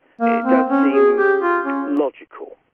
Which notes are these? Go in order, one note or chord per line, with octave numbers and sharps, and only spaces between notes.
A#3
C4
C#4
G#4
G4
F4
C#4